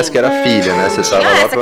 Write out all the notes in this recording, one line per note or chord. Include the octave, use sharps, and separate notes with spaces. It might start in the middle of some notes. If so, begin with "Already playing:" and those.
C#4
A4